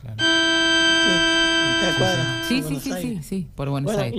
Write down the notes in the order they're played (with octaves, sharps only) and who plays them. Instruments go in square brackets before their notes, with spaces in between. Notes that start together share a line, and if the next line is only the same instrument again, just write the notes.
[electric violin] E4 G6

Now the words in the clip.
Claro. Sí, a mitad de cuadra. Sí, sí, sí, sí, sí, por Buenos Aires.